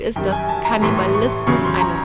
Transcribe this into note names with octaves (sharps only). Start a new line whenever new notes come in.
F#2 D#3 G3 G5
G#5
A5
A#5
A2 E3 G3 C6
C#6
C#6
E2 C#3 F#3 C#6
C6
A#5